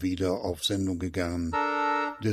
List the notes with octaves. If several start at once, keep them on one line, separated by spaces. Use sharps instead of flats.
D4 A4 A#4 A#5 E6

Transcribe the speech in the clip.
wieder auf Sendung gegangen. Der